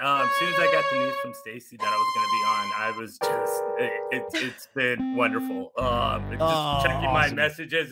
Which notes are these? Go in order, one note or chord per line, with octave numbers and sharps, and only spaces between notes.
C#5
C6
G#4 A#4 B4 D5 G5
C4
G1
A1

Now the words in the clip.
um, as soon as I got the news from Stacy that I was going to be on, I was just it, it's it's been wonderful. Um, just Oh, checking my messages